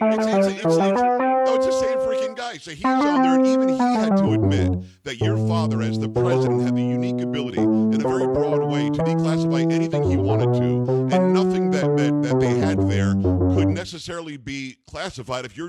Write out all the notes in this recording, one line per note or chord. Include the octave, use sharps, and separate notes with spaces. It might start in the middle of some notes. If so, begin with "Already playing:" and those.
A3
A3
G3
E3
G3
B3
C4
C4
D4
C4
B3
A3
G3
A2
G2
F#2
A2
B2
C3
B2
A2
C3
C3
D3
D3
E3
D3
F#2
G2
A2
B2
C3
F#3
D3
C3
B2
G2
G2
F#2
F#2
G2